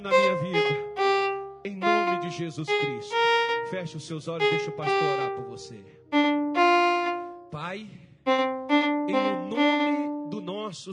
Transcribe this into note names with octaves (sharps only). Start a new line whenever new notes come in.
C5
G#4
G4
F4
G#4
A#4
G#4
G4
D4
F4
C4
D4
C4
D4